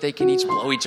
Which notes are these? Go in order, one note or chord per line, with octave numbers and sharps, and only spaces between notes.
F#4
C6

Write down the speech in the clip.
they can each blow each